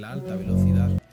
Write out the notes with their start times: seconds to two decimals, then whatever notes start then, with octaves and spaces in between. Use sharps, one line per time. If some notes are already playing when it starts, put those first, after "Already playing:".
0.11 F#3
0.44 F#1